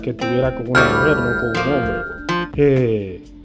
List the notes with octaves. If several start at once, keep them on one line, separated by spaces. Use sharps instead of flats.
C4
D2 G2 G3 E4 C#5 F6 G6
F3 A#3
F3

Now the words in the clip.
que estuviera con una mujer, no con un hombre. Es